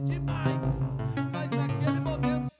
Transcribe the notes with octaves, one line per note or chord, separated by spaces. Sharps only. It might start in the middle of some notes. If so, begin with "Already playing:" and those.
Already playing: C#3
A1
G#2
C3 D#3
A1
A1
A2
C#4
F3
C#3 A#3
A2
C#4
B1
B3